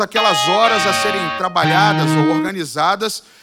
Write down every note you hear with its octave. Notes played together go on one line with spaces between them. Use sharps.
G#4 D#5
C#5 G5
D#3 G5
D#4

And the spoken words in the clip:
aquelas horas a serem trabalhadas ou organizadas,